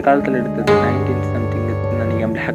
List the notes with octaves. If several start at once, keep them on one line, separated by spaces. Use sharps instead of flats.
G#3
G2 G#3 C#5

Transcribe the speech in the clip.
காலத்தில் எடுத்தது நைன்டீன் சம்திங் நினைக்கிறேன். பிளாக்